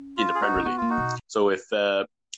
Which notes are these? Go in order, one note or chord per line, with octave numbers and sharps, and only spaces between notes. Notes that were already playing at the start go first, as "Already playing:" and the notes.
Already playing: C#4
F4
G#4
D#4 F#4
C#4
B3 F#4
A#3 F4
D#4 F#4
B2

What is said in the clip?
in the Premier League. So if uh,